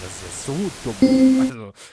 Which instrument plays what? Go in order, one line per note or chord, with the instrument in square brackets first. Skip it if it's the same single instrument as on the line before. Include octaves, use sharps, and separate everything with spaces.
[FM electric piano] C4